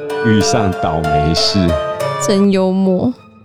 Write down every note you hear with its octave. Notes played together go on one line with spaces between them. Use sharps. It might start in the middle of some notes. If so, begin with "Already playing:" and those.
Already playing: D3
G3 F#5
G3 F5
A2 F5
A3 F5
A2 E5
F3 D#5
C#3 D5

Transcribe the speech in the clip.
遇上倒霉事。真幽默。